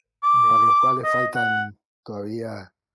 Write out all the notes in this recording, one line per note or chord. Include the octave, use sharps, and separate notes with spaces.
D6
D#5
F#5